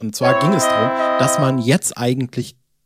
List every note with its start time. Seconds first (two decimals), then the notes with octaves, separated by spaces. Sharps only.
0.22 C4 E4 C#5
0.59 D#5
0.96 D#5